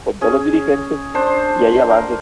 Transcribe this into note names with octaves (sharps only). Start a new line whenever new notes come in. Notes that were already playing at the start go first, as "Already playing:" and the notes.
C#4 G#4
D4 C5
A#4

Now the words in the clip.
con todos los dirigentes y hay avances